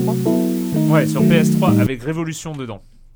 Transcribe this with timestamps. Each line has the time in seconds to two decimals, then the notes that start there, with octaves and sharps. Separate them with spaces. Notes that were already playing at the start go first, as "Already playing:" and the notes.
Already playing: C3 F#3 A3 C4 F#4
0.26 F#3 B3 E4 A4
0.72 D#3 A3 D#4
1.19 D#3 F#3 A3
1.67 A2 G3 D#4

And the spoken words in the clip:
PS3, c'est ça? Ouais, sur PS3 avec Révolution dedans.